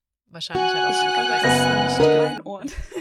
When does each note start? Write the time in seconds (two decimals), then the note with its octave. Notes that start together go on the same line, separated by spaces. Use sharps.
0.55 F#4 F#5 G#5 F#6
1.43 F#1 B3 A#6
2.00 D3 A#4 B4 D#5